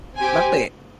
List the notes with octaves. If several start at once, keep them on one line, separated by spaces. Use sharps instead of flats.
C4 G4 G#5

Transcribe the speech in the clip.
นักเตะ